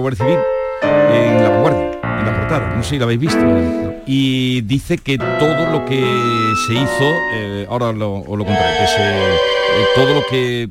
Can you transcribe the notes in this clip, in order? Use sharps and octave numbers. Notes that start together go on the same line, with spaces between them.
A4 C5 A#5
G#2 D3 D4 D5 D#5 A6
D4 F4 C5
A#1
G#3 A3 B3 E4
B2 F3 F#3 E5
F#4 G#4
G#2 E6
F#3 D4 F4 A#5
A#3 A4 E5 F#5 G6 G#6
G4 B4 C#5 D5 C6 G6